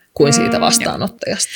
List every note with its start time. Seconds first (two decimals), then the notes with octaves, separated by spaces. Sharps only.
0.22 A#3